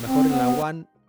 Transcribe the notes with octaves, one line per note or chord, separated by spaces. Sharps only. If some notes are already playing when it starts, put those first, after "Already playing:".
C4
B3